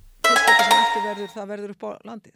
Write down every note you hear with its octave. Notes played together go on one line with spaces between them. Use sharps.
E5
G#5
A#5
F5
A#5